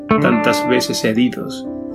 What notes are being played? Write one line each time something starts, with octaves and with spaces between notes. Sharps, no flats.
A3
D3
F#3
D4